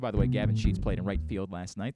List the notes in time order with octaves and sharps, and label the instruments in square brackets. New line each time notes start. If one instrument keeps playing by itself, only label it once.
[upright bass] C3 B3
A2
G2 F3
F#1
A#2
D#2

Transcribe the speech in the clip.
By the way, Gavin Sheets played in right field last night.